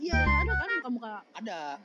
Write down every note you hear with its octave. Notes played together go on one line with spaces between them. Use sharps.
D#2 G5
C#2 C6
F#5
A#4